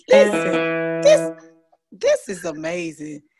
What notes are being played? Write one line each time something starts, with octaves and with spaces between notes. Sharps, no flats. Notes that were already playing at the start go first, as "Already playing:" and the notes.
G#3
E3
E3